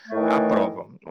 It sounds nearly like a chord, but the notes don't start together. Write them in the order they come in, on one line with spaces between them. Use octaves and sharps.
A3 A2 D#3 E3